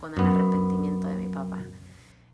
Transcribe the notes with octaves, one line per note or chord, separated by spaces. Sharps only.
F#2 B3